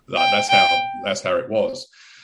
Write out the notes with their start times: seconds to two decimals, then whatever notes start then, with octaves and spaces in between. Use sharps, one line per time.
0.16 G5
0.49 G5